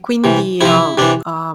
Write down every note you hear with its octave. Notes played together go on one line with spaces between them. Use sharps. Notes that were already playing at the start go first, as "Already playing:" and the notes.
C3 E3
C3 F3 E4
C3 E3 D4